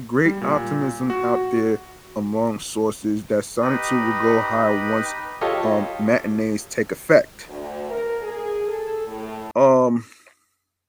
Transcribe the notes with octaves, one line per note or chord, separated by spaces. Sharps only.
G3
A#2
F#4
D#4 G4 B4 D#5 B5 D#6
F4 G4 A4 C#5 D#5
D2
A#4
G#4
A4
A2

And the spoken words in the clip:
great optimism out there among sources that Sonic 2 will go higher once um, matinees take effect. Um